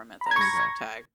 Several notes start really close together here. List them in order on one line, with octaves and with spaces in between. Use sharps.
B5 A#5 G#6 C#6 A#6